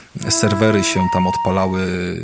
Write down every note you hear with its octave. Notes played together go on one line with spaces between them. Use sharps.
E4
A#5